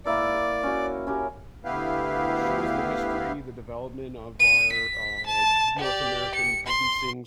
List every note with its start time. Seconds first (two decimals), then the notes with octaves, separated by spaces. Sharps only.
0.05 A#3 E4 A#4 D5
0.63 C#4 F#4
1.07 C#4 G4 A#4
1.65 D2 B3 E4 G4 B4 F5
4.40 D#7
4.72 B6
5.26 A5
5.79 G4 D5
6.35 C#7
6.66 C6